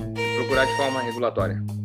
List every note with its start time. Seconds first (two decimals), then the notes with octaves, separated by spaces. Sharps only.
0.16 A#4
0.50 A#5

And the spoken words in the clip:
procurar de forma regulatória.